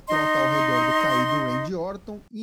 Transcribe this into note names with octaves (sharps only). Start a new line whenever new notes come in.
D#4 D#5 C6